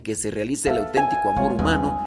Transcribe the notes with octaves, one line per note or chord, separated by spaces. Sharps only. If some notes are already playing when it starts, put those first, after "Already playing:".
B3 A4 E5 F5
G#5
G#3 F4 C#5
G1 D#2 C4 D#6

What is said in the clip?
que se realiza el auténtico amor humano